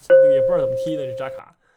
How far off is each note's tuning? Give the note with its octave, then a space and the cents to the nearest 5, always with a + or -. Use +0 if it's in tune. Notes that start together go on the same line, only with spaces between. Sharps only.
C5 +20